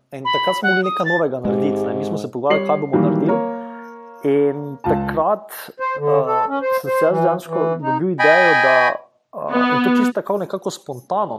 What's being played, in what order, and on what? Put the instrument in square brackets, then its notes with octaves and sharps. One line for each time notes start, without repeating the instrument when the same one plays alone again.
[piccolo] B5
F#5
D#6
A6
[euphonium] G#2 [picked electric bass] G#3 C4 [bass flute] G4
[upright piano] G3 C#5 C7 F#7
D#3 E3 F#3 G3 A#3
A#3 A#4 C#5
C#2 F4 A5
[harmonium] C5
D3
A4
C#4
C5
C5
E3
E3
D#4
[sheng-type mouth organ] D#5 G5 G#5 B5
[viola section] B3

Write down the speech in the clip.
in takrat smo mogli nekaj novega narediti. Ne. Mi smo se pogovarjali, kaj bomo naredili. In takrat uh, sem se jaz dejansko dobil idejo, da Uh, in to čisto tako nekako spontano.